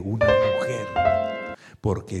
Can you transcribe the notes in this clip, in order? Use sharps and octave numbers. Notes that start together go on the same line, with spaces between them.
D5
C5
F5
E5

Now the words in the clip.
una mujer, porque